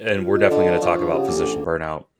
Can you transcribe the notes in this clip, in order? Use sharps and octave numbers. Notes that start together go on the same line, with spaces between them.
F4
A4 D#5
D3
F3 D4 C#6
C#3 C#4 G4 F#5
A#1 A4 D6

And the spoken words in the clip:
And we're definitely going to talk about physician burnout